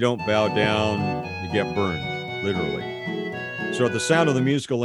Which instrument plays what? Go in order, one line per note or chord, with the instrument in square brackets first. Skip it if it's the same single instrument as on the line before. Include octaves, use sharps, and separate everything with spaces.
[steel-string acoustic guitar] F#2 [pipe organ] A5
[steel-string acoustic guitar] D3 F#3 B3 D4
F#2
D3 F#3 B3 D4
[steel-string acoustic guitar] F#2 [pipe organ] G#5
[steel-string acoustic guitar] D3 F#3 B3 D4
[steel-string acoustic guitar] F#2 [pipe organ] F#5
[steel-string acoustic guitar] D3 F#3 B3 D4
[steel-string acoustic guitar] B2 [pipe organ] F#5
[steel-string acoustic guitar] F#3 A3 E4 G#4
[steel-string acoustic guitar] B2 [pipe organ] E5
[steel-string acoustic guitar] F#3 A3 E4 G#4
[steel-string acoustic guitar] B2 [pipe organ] C#5
[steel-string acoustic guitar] F#3 A3 E4 G#4
[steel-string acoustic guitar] B2 [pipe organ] B4
[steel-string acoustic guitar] F#3 A3 E4 G#4
E3